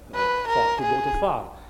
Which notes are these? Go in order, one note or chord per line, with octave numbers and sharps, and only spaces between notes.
B4
A#4
G#4